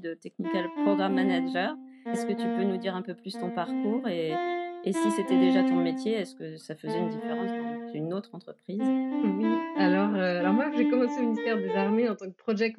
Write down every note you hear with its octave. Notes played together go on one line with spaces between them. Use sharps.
E4
D4
C4
A#3
A#3
A#3
C4
F4
E4
C4
A3
A#3
C4
D4
E4
D4
D4
D4
D4
A#4
A4